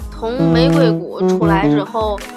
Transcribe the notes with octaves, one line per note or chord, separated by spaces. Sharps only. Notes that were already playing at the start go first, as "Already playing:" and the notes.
E3
F#3
E3
D3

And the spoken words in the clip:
从玫瑰谷出来之后，